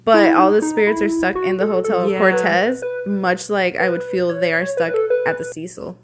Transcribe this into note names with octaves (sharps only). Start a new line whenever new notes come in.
E4
D#4
D#4
E4
F#4
A4
A4
C#5
B4
B4
B4
C#5
C#5
B4
B4
A4
B4